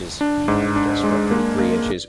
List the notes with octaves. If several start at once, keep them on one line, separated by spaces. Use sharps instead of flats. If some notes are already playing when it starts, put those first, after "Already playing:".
D4
G#2
D4
G#3
A#3
A#3